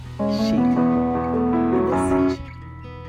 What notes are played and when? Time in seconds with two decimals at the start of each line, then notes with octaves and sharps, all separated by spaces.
0.19 G#3 C#4
0.38 A3 C#4
0.57 E3 B3
0.76 E2 B3
0.95 E2
1.15 E2
1.33 A3
1.53 E4
1.72 F#3
1.91 F#2 C#4
2.10 F#2 C#4